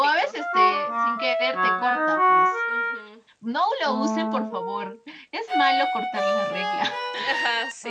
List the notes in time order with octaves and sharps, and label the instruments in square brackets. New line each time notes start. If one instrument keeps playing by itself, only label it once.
[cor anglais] F5
F#4
D4
A#3
E5
F#3
B3
D#4
F#4
A#4
A#4
[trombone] A3
A#4
[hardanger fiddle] F#5
D5
G#4
B4
A#5